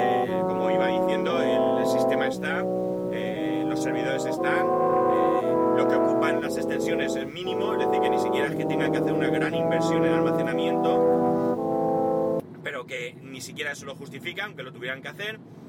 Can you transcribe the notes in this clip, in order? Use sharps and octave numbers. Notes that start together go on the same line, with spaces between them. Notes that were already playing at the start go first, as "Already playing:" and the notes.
Already playing: B2 G3 C4 F#4
A1 A2 F#3
B2 A3 C4 E4
B1 B2 F#3
C3 D#3 G3 D#4
A2 E3 B3 F#4 C5
B2 A3 E4 B4
E2 C3 E3 A3
A2 G3 B3 F#4 A4
A1 G2 D#3
B1 A2 E3
E3 G3 B3
E3 A3 C4